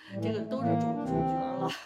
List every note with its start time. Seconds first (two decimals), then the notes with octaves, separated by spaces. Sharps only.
0.10 A2 G3
0.15 E3
0.22 A3
0.34 A3
0.46 A3
0.57 A2 E3 A#3
0.94 D4
1.03 D2 C3 E3 C4
1.52 C3 E3